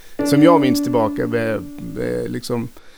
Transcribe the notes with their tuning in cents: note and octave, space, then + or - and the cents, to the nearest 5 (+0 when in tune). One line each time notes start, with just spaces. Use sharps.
D4 -25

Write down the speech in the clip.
som jag minns tillbaka med, med liksom